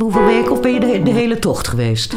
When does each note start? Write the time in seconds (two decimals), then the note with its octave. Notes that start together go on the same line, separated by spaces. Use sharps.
0.14 F#4 G#4 B4
0.44 B3
0.73 D4
1.02 C#3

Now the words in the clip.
Hoeveel weken? Of ben je de, de hele tocht geweest?